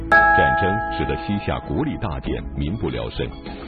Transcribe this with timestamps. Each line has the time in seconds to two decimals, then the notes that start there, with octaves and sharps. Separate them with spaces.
0.12 E5 G#5 E6 G#6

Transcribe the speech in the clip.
战争使得西夏国力大减，民不聊生。